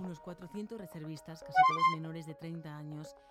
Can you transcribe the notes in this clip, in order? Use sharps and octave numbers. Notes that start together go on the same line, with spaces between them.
F#5
C6
D6
C6